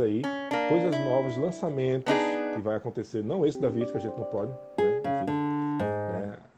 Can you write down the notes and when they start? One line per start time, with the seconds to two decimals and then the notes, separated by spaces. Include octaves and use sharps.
0.24 C#4
0.51 A#3 D4
0.92 E4
2.06 B3 D4 D#4 G#4
4.78 G#4
5.04 C#3
5.27 D3
5.79 G#2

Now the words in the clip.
aí coisas novas, lançamentos que vai acontecer, não esse da vídeo que a gente não pode, né? Enfim, né?